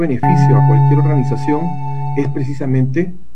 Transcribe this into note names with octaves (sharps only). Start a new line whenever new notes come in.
C#3 F#5 A5